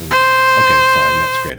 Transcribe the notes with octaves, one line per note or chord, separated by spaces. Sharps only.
C5